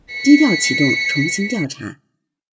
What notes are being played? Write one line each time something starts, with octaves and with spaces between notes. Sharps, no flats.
B6 C#7